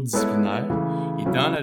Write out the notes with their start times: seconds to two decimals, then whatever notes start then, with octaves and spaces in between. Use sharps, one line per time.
0.13 G#3 B3 E4 A4 C#5
0.70 C#3 E3 A3
1.25 C#3 F#3 C#4 E4